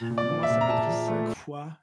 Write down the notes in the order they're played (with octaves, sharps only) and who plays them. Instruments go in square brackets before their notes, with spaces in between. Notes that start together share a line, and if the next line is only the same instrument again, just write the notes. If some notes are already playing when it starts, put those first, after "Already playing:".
Already playing: [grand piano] A#2
A#2
D5
F3
E5
A#2
A#5
A#2 A5
F3
A3